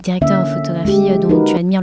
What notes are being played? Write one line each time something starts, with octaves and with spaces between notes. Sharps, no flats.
D3 A#3 C#4 E5
G#3 G4
D#4 F#4 A#4 B4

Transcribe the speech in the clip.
directeurs de photographie euh, dont tu admires